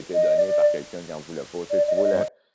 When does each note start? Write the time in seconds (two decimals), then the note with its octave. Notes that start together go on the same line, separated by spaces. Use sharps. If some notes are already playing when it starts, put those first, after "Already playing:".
0.14 D#5
0.37 D5
1.71 D5
1.87 D#5
1.96 D5
2.04 D#5